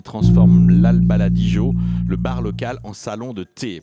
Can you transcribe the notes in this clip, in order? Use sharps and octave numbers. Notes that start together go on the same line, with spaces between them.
A#1 F3